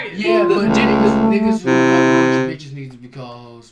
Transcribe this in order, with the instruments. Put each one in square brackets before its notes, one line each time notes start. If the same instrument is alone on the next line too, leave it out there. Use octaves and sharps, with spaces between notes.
[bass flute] F4
[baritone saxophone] C#2 [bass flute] A3
[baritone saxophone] C3 [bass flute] E4